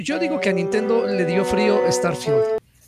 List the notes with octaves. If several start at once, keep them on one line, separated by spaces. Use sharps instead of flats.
F#3
G3
B3
F#3
A3 A4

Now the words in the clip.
Yo digo que a Nintendo le dio frío Starfield.